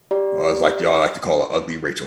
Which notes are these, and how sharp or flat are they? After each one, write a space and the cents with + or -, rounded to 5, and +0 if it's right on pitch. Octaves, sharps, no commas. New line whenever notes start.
G4 +0 D5 +0 A#5 +30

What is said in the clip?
Well, it's like y'all like to call her ugly Rachel.